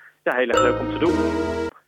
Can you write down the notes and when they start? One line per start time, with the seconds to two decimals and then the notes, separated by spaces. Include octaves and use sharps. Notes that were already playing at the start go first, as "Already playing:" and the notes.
0.54 A1 D#4 B4 C5 E6
1.05 E2 G#3 E4 A#4